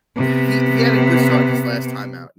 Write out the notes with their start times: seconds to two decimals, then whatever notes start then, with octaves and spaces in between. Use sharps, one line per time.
0.16 C3 B3